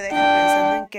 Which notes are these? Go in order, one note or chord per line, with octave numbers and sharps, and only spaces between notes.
D4 G5